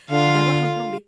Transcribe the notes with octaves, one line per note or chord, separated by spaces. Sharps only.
D3 F4 F5